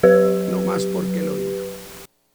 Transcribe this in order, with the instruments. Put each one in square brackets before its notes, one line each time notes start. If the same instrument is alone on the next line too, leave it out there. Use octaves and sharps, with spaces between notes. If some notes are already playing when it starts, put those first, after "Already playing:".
[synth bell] F#3 G4 B4